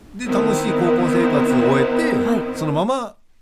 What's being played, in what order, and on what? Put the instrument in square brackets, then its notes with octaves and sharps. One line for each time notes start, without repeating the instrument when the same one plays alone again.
[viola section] D#3 B3 C4 E4